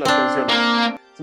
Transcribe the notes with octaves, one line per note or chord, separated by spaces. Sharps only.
C4 D4
A#3